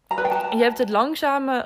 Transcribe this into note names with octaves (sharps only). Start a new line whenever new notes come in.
A#5
B4
G5
A5